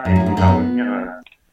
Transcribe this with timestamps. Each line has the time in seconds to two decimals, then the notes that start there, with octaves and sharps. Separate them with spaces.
0.05 F#2
0.16 A2
0.26 G#2
0.37 F#2
0.48 B3